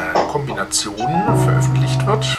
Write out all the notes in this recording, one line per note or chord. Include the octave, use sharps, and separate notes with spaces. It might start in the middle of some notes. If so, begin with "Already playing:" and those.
Already playing: D#2 D#3 F#3
F#5
G#5
C2 C3 D#3 F#3 A#5